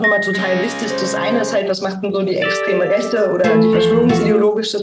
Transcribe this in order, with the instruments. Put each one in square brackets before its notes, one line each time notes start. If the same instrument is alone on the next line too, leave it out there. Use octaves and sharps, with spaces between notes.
[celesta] A#6
[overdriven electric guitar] G#3 C#4
[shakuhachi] C5
[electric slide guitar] G4 A4 D5
[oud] A3 G#4 B4
[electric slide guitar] E2 E3 F3
[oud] A3 F4 F#4